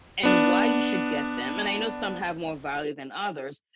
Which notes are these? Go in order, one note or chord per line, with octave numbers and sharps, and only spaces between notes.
B3 D4